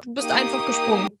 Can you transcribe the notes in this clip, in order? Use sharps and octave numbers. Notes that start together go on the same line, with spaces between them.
A#3 D#4 G4 D#6